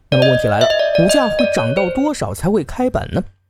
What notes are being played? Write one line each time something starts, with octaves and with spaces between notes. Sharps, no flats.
D5
D#5
E5
D#5
D5
D5
D#5
D#5
D5
C#5
C5